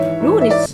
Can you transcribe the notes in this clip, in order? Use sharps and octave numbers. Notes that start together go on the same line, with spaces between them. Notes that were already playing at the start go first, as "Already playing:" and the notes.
Already playing: G#2 E3 C#5 E5
G#2 E3
E5
D5